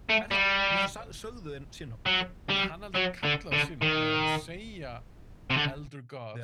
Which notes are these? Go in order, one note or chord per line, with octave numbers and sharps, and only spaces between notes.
A3
G3
F#3
G3
F#3
D3
D3
D#3
C3
D3